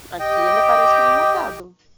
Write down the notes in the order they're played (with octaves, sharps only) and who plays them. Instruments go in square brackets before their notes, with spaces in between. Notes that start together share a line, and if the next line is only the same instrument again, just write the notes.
[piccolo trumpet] G4 [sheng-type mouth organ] D#5 G5